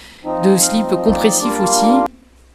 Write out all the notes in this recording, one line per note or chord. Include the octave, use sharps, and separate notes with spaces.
F3 C4 D#4
G#5
F5
D5
G3 A#3 D4 F4 D5